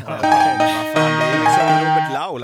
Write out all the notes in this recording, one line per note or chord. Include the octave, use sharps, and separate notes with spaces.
D#4 G5
G#5
G5
D#4 D#5
D#3 D#5
D#5
D#4
G#5
G5
E5
D#3 G5